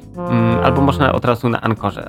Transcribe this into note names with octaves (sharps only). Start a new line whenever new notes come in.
F3
F2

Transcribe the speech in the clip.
Mm, Albo można od razu na Ankorze.